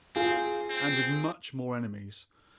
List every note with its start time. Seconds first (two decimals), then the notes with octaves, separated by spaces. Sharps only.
0.15 C4 F4 G#4
0.70 C4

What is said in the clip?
And with much more enemies.